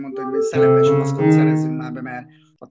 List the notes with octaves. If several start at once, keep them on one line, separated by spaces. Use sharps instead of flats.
G4
A4
C3 A4
C#3
D#3 G#4